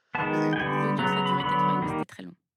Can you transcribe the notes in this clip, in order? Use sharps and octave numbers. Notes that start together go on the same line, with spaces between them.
D#3 G#3 B3 A5
G5
D3 G3 B3 G#5
C#3 F#3 B3 A#5
A#5
B5
D3 F#3 B3 B5
D#3 G3 A#3